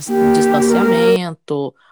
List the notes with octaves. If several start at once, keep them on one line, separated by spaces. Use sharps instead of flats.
A#3 G4
A#4